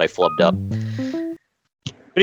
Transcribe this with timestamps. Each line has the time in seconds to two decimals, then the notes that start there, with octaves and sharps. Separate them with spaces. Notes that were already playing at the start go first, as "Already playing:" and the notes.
0.22 D#6
0.39 F#3
0.53 G2
0.71 A2
0.99 C4
1.14 E4